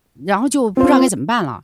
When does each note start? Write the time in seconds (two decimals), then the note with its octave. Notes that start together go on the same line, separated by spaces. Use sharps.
0.77 C4 F4 C5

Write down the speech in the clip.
然后就不知道该怎么办了。